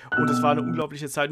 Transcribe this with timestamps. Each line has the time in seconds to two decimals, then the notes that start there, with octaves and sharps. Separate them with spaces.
0.12 F#6
0.17 B2 E6
0.28 E6